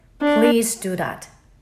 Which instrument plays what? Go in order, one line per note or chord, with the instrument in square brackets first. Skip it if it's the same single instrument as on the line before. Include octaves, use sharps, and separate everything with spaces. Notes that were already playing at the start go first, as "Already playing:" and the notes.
[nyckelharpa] D4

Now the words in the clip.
Please do that.